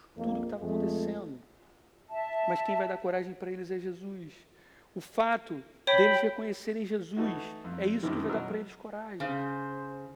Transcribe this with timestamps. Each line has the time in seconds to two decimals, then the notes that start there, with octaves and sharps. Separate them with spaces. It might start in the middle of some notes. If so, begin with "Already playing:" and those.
0.17 A#1 F2 A#3
0.61 F2 G#3 A3
2.09 E5 A5
5.87 C#5 G5 B5
7.16 E3 A3 D#4 E4 F#4
7.64 F2
8.03 F#2 A2 C3 D#3 E3
8.29 B2 F#3 A#4 E6
9.20 C#3 C5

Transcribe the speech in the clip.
tudo que estava acontecendo. Mas quem vai dar coragem para eles é Jesus. O fato deles reconhecerem Jesus é isso que vai dar para eles coragem.